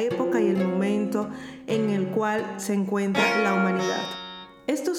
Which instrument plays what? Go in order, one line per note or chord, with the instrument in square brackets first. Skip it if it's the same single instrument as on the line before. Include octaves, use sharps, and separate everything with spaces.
[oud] F3 F#3 F4
C4 F4 C#5
D#2
D3 F#3
G3
[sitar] C#4 F4 A#4
F#3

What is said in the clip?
época y el momento en el cual se encuentra la humanidad. Estos